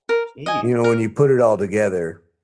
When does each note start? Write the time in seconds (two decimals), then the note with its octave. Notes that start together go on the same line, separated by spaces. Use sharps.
0.09 A#4
0.46 D#5 G#5
0.84 A#4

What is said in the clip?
Jeez. You know, when you put it all together,